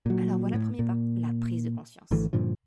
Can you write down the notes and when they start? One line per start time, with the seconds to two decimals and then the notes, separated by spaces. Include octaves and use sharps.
0.06 A#2 F#3
0.54 A2
0.79 A#2
2.11 G#1 D3 E3 A3
2.33 G2 A#2 D3 F3